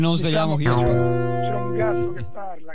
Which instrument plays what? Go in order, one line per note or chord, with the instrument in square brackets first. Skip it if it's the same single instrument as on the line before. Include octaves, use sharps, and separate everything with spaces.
[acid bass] B2 [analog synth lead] F4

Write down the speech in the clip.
non svegliamo diciamo, chi è però. c'è un gatto che parla